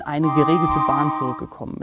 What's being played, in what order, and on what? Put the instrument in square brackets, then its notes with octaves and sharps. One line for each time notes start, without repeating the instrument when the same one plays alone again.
[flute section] D#4 G5 C6 D6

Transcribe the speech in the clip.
eine geregelte Bahn zurückgekommen